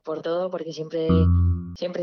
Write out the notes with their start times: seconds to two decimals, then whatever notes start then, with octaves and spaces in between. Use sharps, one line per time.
1.09 F2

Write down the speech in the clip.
por todo, porque siempre, siempre